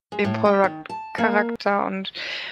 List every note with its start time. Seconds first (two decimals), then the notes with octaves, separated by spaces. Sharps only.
0.12 G#3
0.24 A2
0.45 G5
0.64 D#3
0.89 A5
1.18 A#3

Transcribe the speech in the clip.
dem Paul Rudd Charakter und